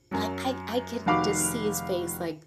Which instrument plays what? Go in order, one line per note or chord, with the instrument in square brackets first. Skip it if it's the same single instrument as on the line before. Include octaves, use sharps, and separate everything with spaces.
[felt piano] F#2 F#3
F1 D#3 F#4 F5 B5 D6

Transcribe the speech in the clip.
like I, I could just see his face like